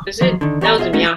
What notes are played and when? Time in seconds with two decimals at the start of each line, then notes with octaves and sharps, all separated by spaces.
0.21 D#2 F3 F#3
0.41 D3 D#3
0.61 E2 G4 C#5 D#5 A#5
0.78 B2 F4 G#4 D#5 E5
0.93 G#2 A3 C#4 D#4 F#4